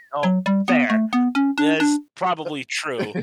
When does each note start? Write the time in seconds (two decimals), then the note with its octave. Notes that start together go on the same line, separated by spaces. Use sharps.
0.23 F#3
0.46 G3
0.68 B3
0.90 A3
1.13 B3
1.35 C#4
1.58 D4
1.80 D4